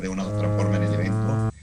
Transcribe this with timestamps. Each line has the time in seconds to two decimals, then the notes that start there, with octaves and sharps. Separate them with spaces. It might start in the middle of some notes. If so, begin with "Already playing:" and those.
0.22 G#2
1.06 A2